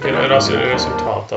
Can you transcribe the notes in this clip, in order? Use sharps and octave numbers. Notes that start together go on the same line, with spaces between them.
D#4 B4
G#4 B4 D6 F6
G#2
F5 G5 F6
D#1 D#2 D4 A#4 C5 A5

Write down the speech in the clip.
Ok, Resultatet